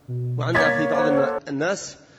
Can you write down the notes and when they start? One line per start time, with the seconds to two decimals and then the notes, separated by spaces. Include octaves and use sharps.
0.08 B2
0.55 A#3 C#5 G#6 A6 B6
0.95 A#3 F#4 C5
1.17 A4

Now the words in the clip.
وعند في بعض الناس